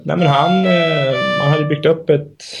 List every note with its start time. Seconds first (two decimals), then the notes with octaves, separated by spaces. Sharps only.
0.19 F5
0.65 E5
1.12 D5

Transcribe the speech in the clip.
Nej, men han, man eh, hade byggt upp ett,